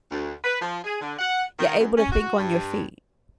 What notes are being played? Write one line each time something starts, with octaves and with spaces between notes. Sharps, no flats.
D2
B4
F3
G#4
D3
F#5
D#3
F#2
C#4
F#4
G2